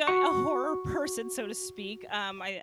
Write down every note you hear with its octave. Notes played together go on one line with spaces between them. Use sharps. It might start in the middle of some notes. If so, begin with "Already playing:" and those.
F#4 C#6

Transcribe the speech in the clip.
a, a horror person, so to speak, um, I,